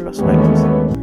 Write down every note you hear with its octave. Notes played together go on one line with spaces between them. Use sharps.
D#2 E3 G#3 A3 B3 C#4